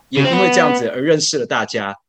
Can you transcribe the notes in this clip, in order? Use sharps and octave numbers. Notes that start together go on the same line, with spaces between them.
C#3
C4
B3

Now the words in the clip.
也因为这样子而认识了大家。